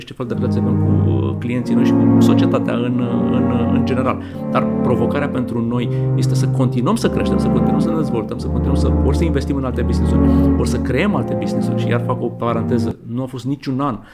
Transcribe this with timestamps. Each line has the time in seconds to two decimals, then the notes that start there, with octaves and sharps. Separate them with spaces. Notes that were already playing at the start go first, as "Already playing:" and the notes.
0.23 G2 D#3 G#3
1.59 A2 F3 A#3 C#4
2.93 F#2 D#3 G3 A#3 C#4
4.29 F#2 D3 F#3 A3 C4
5.64 C2 C3 D#3
6.99 D2 C#3 E3 G3 C4
8.34 D#2 D3 F3
9.69 D#2 D3 F#3 A#3 C#4
11.04 A#2 F3 G#3 C4
12.40 G2 E3 G3 A#3